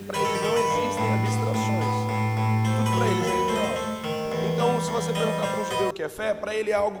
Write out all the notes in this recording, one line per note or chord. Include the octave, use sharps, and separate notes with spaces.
D#3 B4
A4
G4
D#3 A4
B4
G2
A2
B3
A2
B3
A2
A2
A3 C5
B4
F#3
A4
D#2
B4
A3 C5
D#5
C5
A3
D#3
E2
G3
E2
G3 D#5
G3 C5
B3 D#5